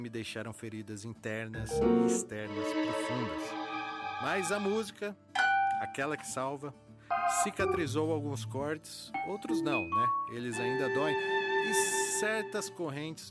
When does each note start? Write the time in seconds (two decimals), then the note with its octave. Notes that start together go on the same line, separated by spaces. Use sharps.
1.54 C2 A2 G#6
1.69 C#2 A#4 G5
1.81 F#3 A#3 C4 F4 F#4 A4
2.40 D#4 A4 C#5 B5
3.33 G5 G#5 D6 D#6
5.35 G5 F#6
7.11 F5 G5 C6 D#6
7.59 F#2 F#4 G4 D6
7.86 A2
9.14 G5
9.49 E4
9.72 D#7
9.92 C#6
10.52 G4 A5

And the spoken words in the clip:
me deixaram feridas internas e externas profundas. Mas a música, aquela que salva, cicatrizou alguns cortes, outros não, né? Eles ainda doem e certas correntes